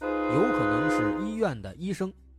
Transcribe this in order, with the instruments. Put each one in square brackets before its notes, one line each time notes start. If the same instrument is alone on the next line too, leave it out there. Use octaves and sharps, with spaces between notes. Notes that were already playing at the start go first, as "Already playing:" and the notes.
[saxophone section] D#4 F4 G#4 B4 C5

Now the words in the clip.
有可能是医院的医生、